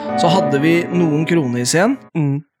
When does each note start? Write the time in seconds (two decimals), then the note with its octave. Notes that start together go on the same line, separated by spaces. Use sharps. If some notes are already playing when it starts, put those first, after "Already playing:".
Already playing: A3 D4 A5
0.09 B2 F#5
0.25 A3 D4
0.41 B2
0.57 G#3 C#4
0.73 B2
0.90 G#3 C#4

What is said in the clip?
Så hadde vi noen kronis igjen. mm,